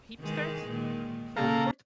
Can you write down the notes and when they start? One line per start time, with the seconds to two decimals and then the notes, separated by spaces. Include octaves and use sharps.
0.20 D#3 E3 G#3
0.68 A#2 D#3
1.37 A#2 C#3 A#3 A4 F5 A#5